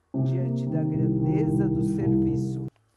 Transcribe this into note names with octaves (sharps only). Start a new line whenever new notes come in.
C3
A#3
D#3
C2
D#3
C2
C2
C2
C2